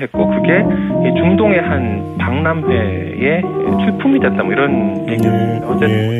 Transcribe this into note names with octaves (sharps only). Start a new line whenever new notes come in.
C2 D#4
C3 F3
C#4
C2 D4
C3 F3 D#4
F#2 E4
E4
D#3
F4
F#2
D#3
F#2
D#3
G4
F#2 F#4
D#3
G2
D#3 F#4
G4
G2 F#4
D#3
G4
G2 F#4
D#3 F4
G2 E4
D#3
G2 F4
D#3
G2 F#4